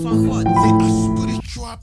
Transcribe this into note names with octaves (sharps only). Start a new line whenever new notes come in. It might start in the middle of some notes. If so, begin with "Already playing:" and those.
Already playing: E3
A2
A2
F3 G5
B5
A2